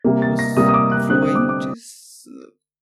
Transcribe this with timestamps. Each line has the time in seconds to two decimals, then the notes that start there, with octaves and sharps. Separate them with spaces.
0.04 C3 G3 A#3
0.22 A6
0.39 A#6
0.56 C3 G3 A#3 D#6
0.69 D#6
0.74 D6
0.91 F#6
1.09 D3 G3 C4 F#6
1.22 D#6
1.35 D6
1.49 D6